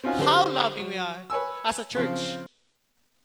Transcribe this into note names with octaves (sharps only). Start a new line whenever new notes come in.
C4 C#4 D#4 F4 F#4 G#5
D3 G4 C5
F#3
B4 C#5 G#5 E6
C#3 F3 C4